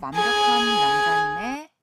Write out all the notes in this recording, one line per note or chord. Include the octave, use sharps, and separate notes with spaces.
G#4 G#5